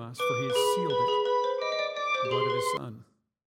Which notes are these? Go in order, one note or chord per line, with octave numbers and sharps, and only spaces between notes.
B4 D6
B4
G#4 B5
B4 B5
G#4
B4 B5
C5
D#5 D6
D#5
D5
D5 D6
C5
G4
G#4 C6
B4